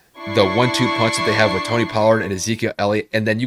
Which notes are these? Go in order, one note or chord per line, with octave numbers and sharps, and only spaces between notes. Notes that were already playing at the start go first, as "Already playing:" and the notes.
D4 E4 C#6 C7